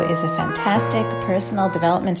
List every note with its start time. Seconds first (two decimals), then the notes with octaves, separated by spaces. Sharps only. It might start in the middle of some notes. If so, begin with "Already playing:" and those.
Already playing: E3 D#5
0.40 F#4
0.49 G#4
0.58 A#4
0.66 B4
0.75 A#2 C#5
1.60 B4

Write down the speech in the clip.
is a fantastic personal development